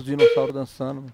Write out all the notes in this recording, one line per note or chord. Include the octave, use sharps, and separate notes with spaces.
A#4